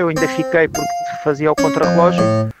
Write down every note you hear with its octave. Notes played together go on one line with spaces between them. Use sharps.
C4
F5
C#4
F2
A2